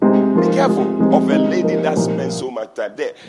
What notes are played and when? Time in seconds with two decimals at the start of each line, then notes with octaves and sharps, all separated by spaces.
0.02 C3 G#3 C4 D#4
0.34 G#2 F3 A#3 F4
0.67 C3 G#3 F4
0.99 F2 C3 G#3 C4 D#4
1.31 C3 D#3 G#3 D#4
1.64 C3 F3 A#3 D#4
1.95 C2 A#2 F3 A#3 D#4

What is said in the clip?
be careful of a lady that spends so much time there.